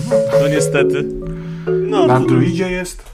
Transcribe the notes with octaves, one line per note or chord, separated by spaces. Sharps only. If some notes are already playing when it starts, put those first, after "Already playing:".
Already playing: D#3
A3 A4 C#5
D#3 A4 C#5
D#3 G#4 B4
C#4 F#4 A4
A3
E3
E3
E3 F#4 A4
C#4
D#4 F#4
A3
E4
E3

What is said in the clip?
No. Ale, no niestety. No, Na Androidzie jest.